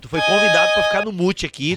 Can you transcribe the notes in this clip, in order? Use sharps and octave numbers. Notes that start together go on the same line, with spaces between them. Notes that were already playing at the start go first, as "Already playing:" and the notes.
D#5 G#5